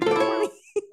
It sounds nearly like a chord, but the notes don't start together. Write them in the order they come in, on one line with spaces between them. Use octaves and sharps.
F4 A4 D5 E4 C#5